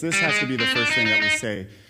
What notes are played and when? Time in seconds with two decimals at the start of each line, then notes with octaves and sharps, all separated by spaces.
0.13 G3
0.29 G#3
0.60 C4
0.76 D4
0.91 D#4
1.06 D#4
1.22 D#4